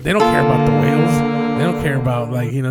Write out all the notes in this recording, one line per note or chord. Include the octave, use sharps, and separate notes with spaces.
D3 A#3 F4 A4